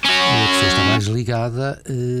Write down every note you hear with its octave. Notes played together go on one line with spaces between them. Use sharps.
C#4 F#4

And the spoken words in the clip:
a pessoa está mais ligada